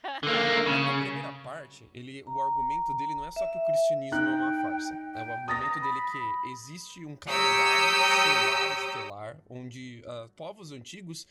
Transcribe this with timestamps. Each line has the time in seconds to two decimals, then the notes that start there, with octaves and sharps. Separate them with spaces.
0.23 D3 A#3
0.66 C#3
2.27 A#5
3.36 E5
4.12 D#4 G5 F#6
5.13 G5
5.48 A#5 D#6 A6 A#6
5.82 B5
7.26 G4 C#5 A#5 D#6 E6 G6